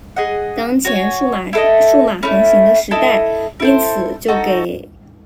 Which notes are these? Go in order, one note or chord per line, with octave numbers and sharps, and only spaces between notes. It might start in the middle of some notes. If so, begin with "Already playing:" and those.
G#4 D#5 F#5
F#4 C#5 G#5
E4 A4 D#5
A3 C#4 E4
E4 A4 D#5
E4 A4 C5
D#4 F#4 A4